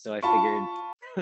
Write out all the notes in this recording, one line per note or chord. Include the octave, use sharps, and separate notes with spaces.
F4 A5 B5 C#6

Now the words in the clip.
So I figured